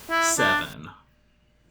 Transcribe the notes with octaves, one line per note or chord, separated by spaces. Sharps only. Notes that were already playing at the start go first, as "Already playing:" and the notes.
E4
D4